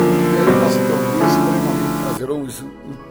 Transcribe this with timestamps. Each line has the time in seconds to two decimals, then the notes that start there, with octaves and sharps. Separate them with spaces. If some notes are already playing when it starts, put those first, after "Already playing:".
Already playing: F#2 D3 F3 A#3
0.47 B2 G3 C4
1.20 D3 F3 A3 C#4 E4